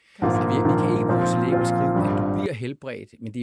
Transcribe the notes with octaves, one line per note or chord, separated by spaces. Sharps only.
A#1 G#2 D#3 A#3 F4
A#1 G#2 D#3 A#3 F4
A#2 F3 C4 F4
A#2 F3 C4 F4
G#1 G2 G3